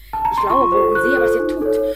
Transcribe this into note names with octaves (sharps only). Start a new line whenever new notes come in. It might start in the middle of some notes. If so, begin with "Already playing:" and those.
A5
A#5
C6
F4 C#6
C5
A4
F4 F#6
A4 C5
D#4
A4 C#5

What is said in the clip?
Ich lauere wo und sehe, was er tut.